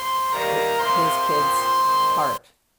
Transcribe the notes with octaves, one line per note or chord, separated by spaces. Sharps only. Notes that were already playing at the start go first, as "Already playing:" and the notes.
Already playing: C5 C6
D#3 G3 A#3 A#4 A#5
C3 F3 A#3 C5 C6
A#2 F3 C4
D#3 G#3 C4